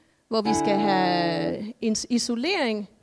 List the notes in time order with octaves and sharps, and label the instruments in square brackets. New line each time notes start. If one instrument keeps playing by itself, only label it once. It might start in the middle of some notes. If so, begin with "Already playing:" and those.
[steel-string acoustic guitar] D3 G3 E4 F#5 G#5 A5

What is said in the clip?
hvor vi skal have en isolering.